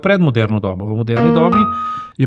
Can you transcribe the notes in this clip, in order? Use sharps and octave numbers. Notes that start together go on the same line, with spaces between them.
A#3
D#6